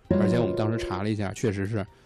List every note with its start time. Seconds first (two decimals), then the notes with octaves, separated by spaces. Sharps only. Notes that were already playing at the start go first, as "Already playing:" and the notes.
0.10 F4 F#4 A#4 B4 C#5 D#5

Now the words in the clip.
而且我们当时查了一下，确实是，